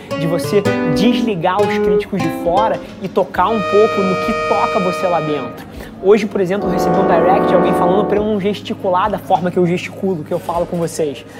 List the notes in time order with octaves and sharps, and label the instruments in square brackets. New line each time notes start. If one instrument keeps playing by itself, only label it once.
[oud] C#4
D3
B3 D4 G4
G#3 G#4
C4 E4
C5
[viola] A#4 D#5
[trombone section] E2 F3 A3 B3 D4 F#4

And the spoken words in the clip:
de você desligar os críticos de fora e tocar um pouco no que toca você lá dentro. Hoje, por exemplo, eu recebi um direct de alguém falando para eu não gesticular da forma que eu gesticulo, que eu falo com vocês,